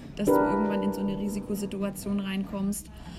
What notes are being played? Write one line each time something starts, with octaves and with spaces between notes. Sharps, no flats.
D4 E4 G4 A#4 B4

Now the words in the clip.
dass du irgendwann in so eine Risikosituation reinkommst